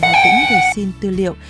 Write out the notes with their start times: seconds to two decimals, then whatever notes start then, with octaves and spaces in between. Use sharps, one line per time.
0.03 F#5
0.14 G5
0.23 F#5